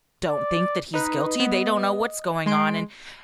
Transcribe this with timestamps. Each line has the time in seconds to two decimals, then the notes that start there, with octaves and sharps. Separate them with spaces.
0.29 D5
0.94 D#4 B4 D#5
1.40 B3
2.46 G#3 C6 D7